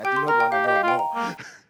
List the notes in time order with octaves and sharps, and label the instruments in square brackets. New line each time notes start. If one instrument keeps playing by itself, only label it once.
[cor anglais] G4 [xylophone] G5
[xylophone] C6
[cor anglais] A#4 [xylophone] A#5
[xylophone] G5
[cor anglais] G4 [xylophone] F5
[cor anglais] G4 [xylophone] D#5
[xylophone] F5
[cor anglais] F4 [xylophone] G5
[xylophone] A#5
[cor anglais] A#3